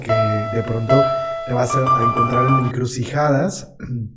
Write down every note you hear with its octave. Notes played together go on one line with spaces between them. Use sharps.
E5
E5
D6
D6
D6
D6
D6
D6